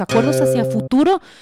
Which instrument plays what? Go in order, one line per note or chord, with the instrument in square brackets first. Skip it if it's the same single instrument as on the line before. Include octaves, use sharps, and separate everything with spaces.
[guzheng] C3 D#5